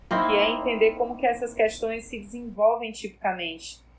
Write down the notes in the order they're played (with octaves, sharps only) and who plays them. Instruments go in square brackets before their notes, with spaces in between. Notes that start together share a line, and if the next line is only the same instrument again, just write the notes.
[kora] A#3 C4 D#4 E4